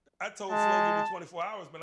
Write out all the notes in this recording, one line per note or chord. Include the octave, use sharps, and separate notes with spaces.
G#3 A5